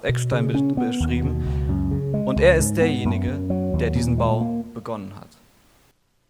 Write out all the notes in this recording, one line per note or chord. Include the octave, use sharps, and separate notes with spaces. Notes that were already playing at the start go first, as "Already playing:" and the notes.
B2
C#3
C#4
B3
D#2
B2
C#2
F#2
C#3
G#3
C#2
G#2
B3
F#2
F#2
F#3
D#2
A#2
G#3
A#3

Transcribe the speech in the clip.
Eckstein beschrieben. Und er ist derjenige, der diesen Bau begonnen hat.